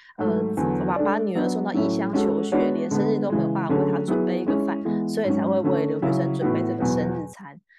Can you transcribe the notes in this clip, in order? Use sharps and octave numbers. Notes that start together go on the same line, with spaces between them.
G#2 F#3 A3
E2 D3 F#3
G#3 D4 A4 D5
F#3 B3 D4
A2 F#3 A3 C#4 E4
G#3 C#4 F#4 A4
G#3 B3 D4 F#4 C#5
D3 G#3 B3
C#3 E3 G#3
D3 F#3 A3 C#4 G#4
F#3 B3 E4 G#4
G#3 C#4 E4 G#4
E3 G#3 B3
G#2 F#3 C#4
D3 A3 C#4
C#3 F#3 C#4 E4
A2 E3 B3 F#4
E2 B2 F#3 B3 F#4